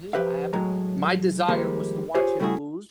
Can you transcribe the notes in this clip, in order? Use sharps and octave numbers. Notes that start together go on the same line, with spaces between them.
F3 G3 G4 B4 E5 F5
A2 F#3 G#3 A#5
D#3 F3 G3 G#3 A#3
F4 G4 G#4 C5 C#5
C#3 G3 A3 E4 F#4 G#4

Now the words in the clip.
him. I haven't. My desire was to watch him lose